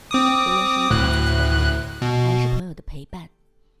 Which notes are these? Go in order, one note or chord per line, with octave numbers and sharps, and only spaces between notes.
C4 D6 D#6
D2 A2 F#6
B2